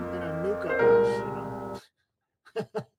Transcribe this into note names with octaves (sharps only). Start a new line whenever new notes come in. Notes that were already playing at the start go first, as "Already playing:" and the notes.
Already playing: F2 F3 A#3
C5
C2 A#2 G#3 A#4